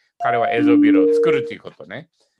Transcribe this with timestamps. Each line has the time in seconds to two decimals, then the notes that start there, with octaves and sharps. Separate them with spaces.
0.20 F5
0.57 D4
0.94 A#4